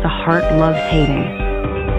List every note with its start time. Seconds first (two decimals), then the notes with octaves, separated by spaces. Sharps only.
0.32 D#5
0.73 F5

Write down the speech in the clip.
the heart loves hating,